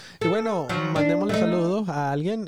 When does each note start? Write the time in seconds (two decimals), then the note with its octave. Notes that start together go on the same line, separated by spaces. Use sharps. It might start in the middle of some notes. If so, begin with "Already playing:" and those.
0.21 A4
0.69 F3 F#3
0.96 D4
1.29 A3 D#4